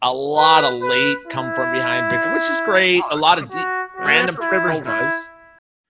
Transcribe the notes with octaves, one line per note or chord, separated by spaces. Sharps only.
B4
B4
E4
F#4
F#4
E4
E4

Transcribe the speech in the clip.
A lot of late come from behind victory, which is great. Oh, a lot of de- I mean, random Rivers does.